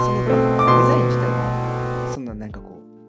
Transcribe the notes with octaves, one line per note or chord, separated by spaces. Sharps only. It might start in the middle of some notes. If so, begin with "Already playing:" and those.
Already playing: B2 C6
A3 C4
D6
B2 C6